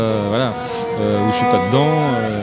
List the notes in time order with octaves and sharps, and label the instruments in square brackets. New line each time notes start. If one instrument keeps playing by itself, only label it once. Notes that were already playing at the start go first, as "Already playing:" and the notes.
[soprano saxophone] A#3
B3
A#3
A#3
B3
B3
B3
A#3
B3
B3